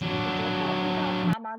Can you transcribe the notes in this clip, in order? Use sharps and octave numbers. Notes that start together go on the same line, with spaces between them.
F#3 D4